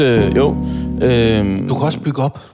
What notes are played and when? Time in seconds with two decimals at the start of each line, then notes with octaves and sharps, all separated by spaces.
0.16 D2 B2 F#3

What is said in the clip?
Øh, jo... Øh, Du kan også bygge op.